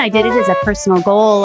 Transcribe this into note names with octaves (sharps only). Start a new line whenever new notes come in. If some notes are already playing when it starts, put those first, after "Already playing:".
A3
F#4
B4
C#5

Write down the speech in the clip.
I did it as a personal goal.